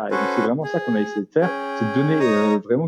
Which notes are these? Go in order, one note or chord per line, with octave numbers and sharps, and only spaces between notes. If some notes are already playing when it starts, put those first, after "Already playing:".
C#4 F#4 A4 B4 C5
G#4
C#4 G#4 G5
D#4 C#5 A#5 D#6